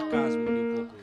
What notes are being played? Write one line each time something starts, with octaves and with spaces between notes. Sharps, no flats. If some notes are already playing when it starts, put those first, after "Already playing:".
Already playing: D#4
A#3
A#3